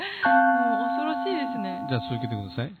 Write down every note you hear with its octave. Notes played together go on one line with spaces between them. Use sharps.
C4 F5 A5 C#6 F#6 G6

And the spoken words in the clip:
もう恐ろしいですね。じゃあ続けてください。